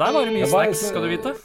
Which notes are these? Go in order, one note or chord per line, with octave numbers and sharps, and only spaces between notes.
A3